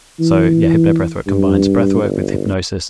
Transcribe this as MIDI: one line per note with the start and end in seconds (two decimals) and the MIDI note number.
0.20 1.14 52
1.27 2.00 43
2.03 2.51 31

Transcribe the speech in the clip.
So yeah, hypno breathwork combines breathwork with hypnosis.